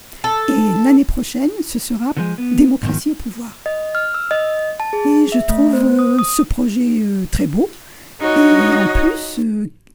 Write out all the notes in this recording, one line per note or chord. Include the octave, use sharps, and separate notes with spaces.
A4
D3 F3 G#3
B3
G#2 B2 D#3 F3
D#5
F6
E6
D#5
A5
G#4
E5
A3
C5
D#6
D#6
D#4 F#4 C#5 D#5